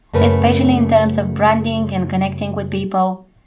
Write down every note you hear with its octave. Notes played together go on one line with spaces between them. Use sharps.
F#2 C#3 A3 A#4 B4